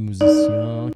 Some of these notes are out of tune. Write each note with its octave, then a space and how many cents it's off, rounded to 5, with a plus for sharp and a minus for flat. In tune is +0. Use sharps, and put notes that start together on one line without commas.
D#4 +0 D5 +0